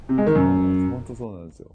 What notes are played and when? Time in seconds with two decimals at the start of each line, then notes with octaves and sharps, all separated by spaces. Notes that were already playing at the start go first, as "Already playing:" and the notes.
0.09 C3
0.18 G#3
0.26 D#3
0.35 F#2